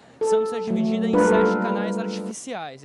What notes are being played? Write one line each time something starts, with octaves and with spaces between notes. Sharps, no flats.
A4
F#3 A3
G3 A#3 D4 F4 A#4 B4
G3 A4